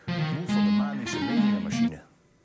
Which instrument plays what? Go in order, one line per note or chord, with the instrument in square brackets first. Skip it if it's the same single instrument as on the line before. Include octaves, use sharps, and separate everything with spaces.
[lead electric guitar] F3
D#3
G#3
F4
D#4
C#4
A#3
G#3
A#3